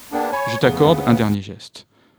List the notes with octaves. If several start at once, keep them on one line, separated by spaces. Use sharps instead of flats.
A#3 B3 D4 G#4 G5
C#5 G#5 B5
F1 C#3 A3 B3 G7
D2